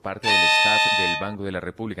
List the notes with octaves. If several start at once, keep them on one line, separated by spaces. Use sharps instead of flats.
D#5 A5